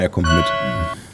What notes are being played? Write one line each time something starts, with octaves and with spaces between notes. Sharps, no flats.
C#5 E5 C#6 F6 F#6